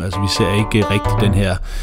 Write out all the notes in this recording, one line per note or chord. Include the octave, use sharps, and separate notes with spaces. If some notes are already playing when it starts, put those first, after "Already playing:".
D3
D3
F#3
D4
G#2 B2
A#2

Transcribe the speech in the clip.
Altså vi ser ikke rigtig den her